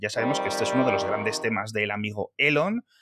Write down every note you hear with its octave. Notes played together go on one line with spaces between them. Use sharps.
F2 C3 D#3 G3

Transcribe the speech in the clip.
Ya sabemos que este es uno de los grandes temas del amigo Elon,